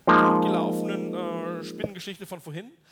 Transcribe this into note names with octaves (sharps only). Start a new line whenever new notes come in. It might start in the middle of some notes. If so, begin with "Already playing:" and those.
F3 G#3 A#3 D#4